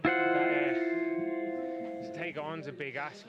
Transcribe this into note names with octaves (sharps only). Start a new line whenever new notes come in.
E4 F4 C5 F#5